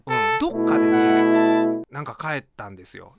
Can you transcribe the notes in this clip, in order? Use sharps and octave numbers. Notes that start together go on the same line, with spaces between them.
A4
B2 A3 E4
F#5
A5